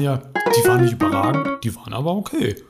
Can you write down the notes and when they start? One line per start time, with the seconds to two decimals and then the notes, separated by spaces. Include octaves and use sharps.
0.35 G#4
0.46 B4
0.50 A#4
0.64 F#4
0.79 F4
1.01 D#4
1.12 C#4
1.23 D#4
1.34 C#4
1.45 C#4